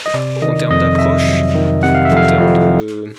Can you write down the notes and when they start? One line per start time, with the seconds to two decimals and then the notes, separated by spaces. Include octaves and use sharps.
0.06 D#5
0.14 C3 D5
0.42 D#3 D#5
0.70 F2 D#5
0.98 C3 E5
1.27 F#3
1.55 D#3
1.83 C3 F#5
1.95 F5
2.05 E5
2.11 F2
2.17 F5
2.39 F2